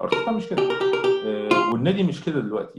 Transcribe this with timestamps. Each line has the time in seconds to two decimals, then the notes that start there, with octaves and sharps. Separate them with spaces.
0.12 A#4
0.58 G4
0.70 A#4
0.81 G4
0.93 A#4
1.04 G4
1.51 F4